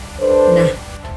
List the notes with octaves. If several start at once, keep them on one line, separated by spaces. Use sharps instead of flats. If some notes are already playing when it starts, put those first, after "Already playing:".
D4 A4 B4 C5